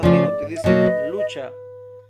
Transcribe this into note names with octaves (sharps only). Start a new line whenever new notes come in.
C#3 F3 A3 C#4 F4 D5
E5
B2 F#3 A#3 D#5
D#5